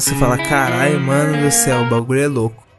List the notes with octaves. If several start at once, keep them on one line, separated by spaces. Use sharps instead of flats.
C#3
E4
F3
C#4
A#3
A#4